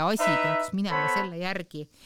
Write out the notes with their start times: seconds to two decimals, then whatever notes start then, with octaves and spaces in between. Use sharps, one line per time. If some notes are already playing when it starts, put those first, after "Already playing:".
0.18 D#4 E4 B4 E5
0.89 B3 A4 C5 C#5 B5